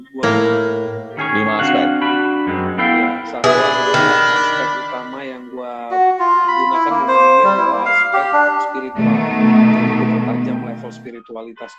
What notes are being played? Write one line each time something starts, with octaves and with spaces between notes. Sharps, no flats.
A2 A#3
D#3 C#4 G#4 C#5
C4 D4 F#4 F5 F#5
D4 F#4 B5
F#2 G#3 C4
B3 E4 A4 B4 F5 G5
D4 G4 G#4 B4 E5 B5
D#3
F#4
F4
B5
E4
A#3
C5
G3
E4
A#3
F5
G4
D4
B2 D#3 A3 B3